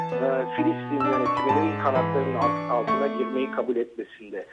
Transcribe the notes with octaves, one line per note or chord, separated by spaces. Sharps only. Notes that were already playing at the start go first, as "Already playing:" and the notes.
Already playing: E3 A5
B3
B2
D4 E6
D6
C#6
B5
G#2 A5
E3 B5
D4 C#6
A3 C#6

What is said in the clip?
e, Filistin yönetiminin kanatlarının altına girmeyi kabul etmesinde.